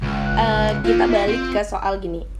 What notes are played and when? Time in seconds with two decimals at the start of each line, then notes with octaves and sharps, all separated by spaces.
0.02 C#2
0.26 G#1 F#6
0.84 A#3 D#4 F4
1.11 E4 F#4
1.28 C4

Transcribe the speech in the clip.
eh, kita balik ke soal gini.